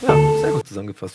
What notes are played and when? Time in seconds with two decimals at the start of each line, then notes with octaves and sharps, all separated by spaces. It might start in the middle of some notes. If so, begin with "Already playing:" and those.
0.09 D2 A4